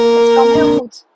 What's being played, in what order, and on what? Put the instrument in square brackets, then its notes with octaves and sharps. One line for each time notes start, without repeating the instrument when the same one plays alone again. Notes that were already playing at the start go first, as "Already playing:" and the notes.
Already playing: [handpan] A#3 [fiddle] A#4
[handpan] D4
C4